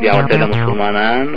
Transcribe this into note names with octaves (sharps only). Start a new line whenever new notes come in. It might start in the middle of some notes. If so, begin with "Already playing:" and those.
Already playing: A#3
C#3
D#3
A#2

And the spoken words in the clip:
دیاوەتە لە مسلمانان